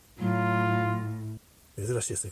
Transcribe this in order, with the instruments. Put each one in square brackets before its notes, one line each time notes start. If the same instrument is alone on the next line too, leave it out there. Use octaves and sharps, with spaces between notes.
[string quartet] A2 [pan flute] F#3 [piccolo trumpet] F4